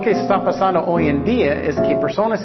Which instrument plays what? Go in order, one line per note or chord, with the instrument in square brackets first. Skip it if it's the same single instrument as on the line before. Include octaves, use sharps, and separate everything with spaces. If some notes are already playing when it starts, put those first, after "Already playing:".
Already playing: [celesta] F#5
[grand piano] B2 G#3 C4 [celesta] F5
[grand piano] E2 B2 G#3
[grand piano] C#3 F3 G#3 C#4 F#4 [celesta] E5